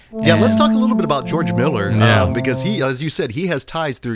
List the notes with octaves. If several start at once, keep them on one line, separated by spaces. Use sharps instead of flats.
A3
F3
C3